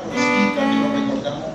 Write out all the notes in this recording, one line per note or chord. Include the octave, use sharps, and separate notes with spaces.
B3 D4
A3 C#4